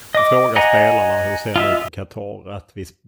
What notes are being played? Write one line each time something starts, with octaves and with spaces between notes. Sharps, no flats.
D#5 D6
D#5 F#5 G#5 A#5
F4 D#5 E5